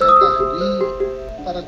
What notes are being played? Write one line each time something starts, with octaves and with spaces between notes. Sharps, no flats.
C5 E6
D#6
G4 E6
G4
C5
G4
G4